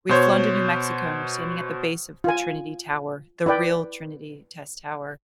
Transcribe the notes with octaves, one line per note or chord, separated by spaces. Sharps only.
B2 C5 C#5
F4 G#5
E4 B4 D5 G5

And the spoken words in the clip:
We'd flown to New Mexico and we're standing at the base of the Trinity Tower, the real Trinity Test Tower.